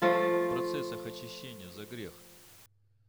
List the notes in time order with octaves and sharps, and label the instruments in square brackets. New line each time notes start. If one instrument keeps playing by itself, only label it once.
[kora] F3 A3 F4